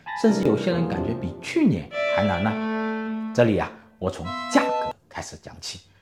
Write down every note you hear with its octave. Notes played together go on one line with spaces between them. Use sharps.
G#5 A5 B5 A6 A#6
C3 E3 G3 A3 D4 A#4
E2 E3 F#3 A#3 G#4 C6
C3 F3 C4 D4
D5 E5
A3
B3 E5 F5 C6
B4 D#5 A5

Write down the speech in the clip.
甚至有些人感觉比去年还难呢？这里啊，我从价格开始讲起，